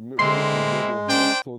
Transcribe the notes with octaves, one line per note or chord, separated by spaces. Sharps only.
D3 G#3 A#3 C4 E4 C6
C#4 D4 C5 G5